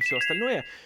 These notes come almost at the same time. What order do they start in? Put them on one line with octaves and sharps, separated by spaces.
B6 E7 C7 F7 G#6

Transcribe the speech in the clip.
все остальное,